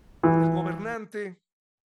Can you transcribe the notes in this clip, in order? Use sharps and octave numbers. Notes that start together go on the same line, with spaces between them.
E3